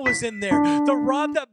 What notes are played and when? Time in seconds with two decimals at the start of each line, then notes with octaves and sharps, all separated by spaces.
0.06 B6
0.51 D4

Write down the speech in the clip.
was in there, the rod that